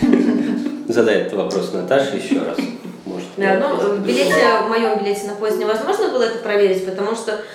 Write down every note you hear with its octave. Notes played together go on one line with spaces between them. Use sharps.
B3 D4
A#4 C#5 D#5 C#6 A6 A#6
E5 A5 C6
G5
F#4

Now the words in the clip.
Задай этот вопрос Наташе еще раз. Да, ну, в билете, в моем билете на поезд невозможно было это проверить, потому что